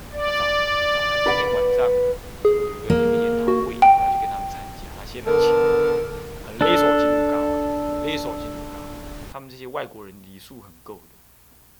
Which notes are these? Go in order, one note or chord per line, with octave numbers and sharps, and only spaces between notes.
D5
B4 F#5
G#4
A#3
F#4
G5
D3 B3 A4 A#4
D4 A4